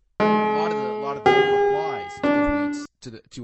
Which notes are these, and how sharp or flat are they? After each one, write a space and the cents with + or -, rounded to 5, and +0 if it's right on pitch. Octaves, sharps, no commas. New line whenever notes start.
G#3 +45
G#4 -40
D4 -15